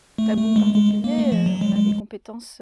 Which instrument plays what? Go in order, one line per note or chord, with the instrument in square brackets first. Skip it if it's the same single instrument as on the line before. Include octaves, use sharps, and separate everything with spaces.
[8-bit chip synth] A3
A3
G#3
G#3
A#3
A3
F3
F#3
G#3
G#3